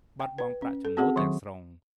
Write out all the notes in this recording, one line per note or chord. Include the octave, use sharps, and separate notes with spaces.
G5
B4
C#4
A4
C4 F#4 G#4 F#5
D#3 F#3 C#6